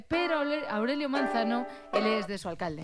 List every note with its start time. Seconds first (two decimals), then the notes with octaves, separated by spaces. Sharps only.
0.13 D4 B5 F6
1.15 D4 G4 G#4 E5
1.93 F#4 D#5 E5 F#5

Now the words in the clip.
pero Aure- Aurelio Manzano, él es de su alcalde.